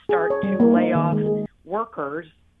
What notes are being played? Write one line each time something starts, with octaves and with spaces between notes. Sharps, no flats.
G#4
C#5
G3
A#3
D#4
D#3
G#3
G#4